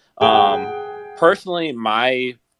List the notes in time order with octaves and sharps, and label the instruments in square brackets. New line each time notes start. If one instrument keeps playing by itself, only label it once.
[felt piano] G#4 F#5 [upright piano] G5